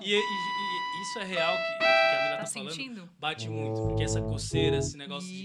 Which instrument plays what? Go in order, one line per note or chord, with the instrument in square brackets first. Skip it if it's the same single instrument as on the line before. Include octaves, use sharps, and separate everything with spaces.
[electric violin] B5
E5
E5 G5
[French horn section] A2
[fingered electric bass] G#1
[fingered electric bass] F1 B2 D3 [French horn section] E4 G#4